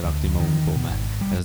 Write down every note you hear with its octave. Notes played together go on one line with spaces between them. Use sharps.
D2
D#3
B2
G#1
G3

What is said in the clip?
rakni magunkból, mert ez